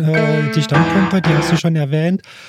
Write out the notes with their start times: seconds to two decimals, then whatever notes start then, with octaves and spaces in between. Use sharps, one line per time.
0.14 A3 E5 G6 C#7
0.74 E2 G#2 E3 G#5 D6 G6
1.24 C#2 E3 F3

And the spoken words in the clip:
Äh, die Standpumpe, die hast du schon erwähnt,